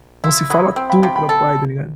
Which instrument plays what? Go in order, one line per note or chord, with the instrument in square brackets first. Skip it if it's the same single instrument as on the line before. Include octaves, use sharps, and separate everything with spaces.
[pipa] E4 [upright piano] C6 E6
[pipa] F#3 [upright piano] B5 D#6
[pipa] C4
[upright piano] G5 B5
[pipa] C3 [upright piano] G5 B5
[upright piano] G5 B5
[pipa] A4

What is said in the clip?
Não se fala tu pra pai, tá ligado?